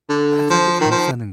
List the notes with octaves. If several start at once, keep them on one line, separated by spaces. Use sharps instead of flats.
D3
F3
D#3
F3